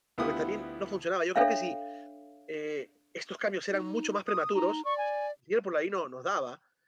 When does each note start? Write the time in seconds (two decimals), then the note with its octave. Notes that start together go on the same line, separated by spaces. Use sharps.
0.18 D2 B3 E4 F4 G4 D#6
1.36 D4 A4 C#5 E5 F5
3.71 D#4
4.27 D#6
4.55 D#4 A#5
4.85 D5 C#6
4.98 G#5